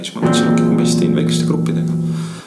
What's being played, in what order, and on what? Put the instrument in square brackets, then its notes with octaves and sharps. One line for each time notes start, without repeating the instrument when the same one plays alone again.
[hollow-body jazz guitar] E2 A#2 F#3 G#3 C4 C5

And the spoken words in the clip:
siis ma mõtlesin, okei okay,, ma siis teen väikeste gruppidega.